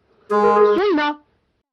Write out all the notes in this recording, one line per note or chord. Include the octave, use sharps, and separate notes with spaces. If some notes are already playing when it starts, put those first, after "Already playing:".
G#3 G#4
A#4
G#4